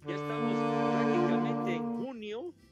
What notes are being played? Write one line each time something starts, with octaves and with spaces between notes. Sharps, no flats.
D3
A#3
F4
A#3